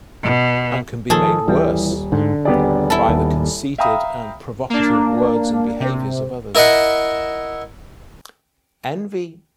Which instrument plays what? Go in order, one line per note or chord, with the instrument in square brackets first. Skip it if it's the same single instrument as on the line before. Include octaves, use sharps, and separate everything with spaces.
[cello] B2
[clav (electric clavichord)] D#3 [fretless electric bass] F3 [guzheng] G#4 A4
[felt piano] D#1 [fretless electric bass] E3 [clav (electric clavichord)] G3
[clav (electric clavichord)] G#2 [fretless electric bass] D3
[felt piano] D#1 D5 [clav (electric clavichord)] B3 G4 G#4
[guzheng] E4 A4
[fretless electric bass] D#2
[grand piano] E5 F5 G5 A#5 B5 D#6
[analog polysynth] A#3 D4
C3
[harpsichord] E4 A#4 D#5 E5 F#5